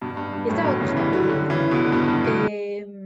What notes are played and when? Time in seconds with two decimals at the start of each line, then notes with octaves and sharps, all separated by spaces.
0.01 G2 B2
0.17 G2
0.33 G2
0.49 F#2 A2
0.65 G2 B2
0.81 C#3 E3
0.97 E3 G3
1.12 D3 F#3
1.29 D3 F#3
1.50 C#3 E3
1.71 B2 D3
1.92 G2 B2
2.08 G2
2.25 B2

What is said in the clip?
יצא עוד מחקר אה,